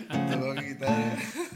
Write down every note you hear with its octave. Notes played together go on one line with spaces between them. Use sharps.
C#3 F3 A3 F#5
A#2 A3 A5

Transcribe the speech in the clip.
te lo voy a quitar.